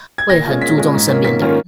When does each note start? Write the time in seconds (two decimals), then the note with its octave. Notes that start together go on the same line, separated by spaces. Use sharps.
0.18 G#6
0.30 A#2 A#6
0.46 G#3 C#4 F4
0.61 A#2 B6
0.78 G#3 C#4 F4
0.94 G#2
1.09 D#3 A#3 C#4 F4
1.25 G#2 B6
1.40 D#3 A#3 C#4 F4